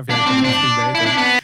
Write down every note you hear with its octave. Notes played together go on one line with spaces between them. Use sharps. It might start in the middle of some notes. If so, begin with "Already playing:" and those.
D4
C4
D4
E4
D4
B3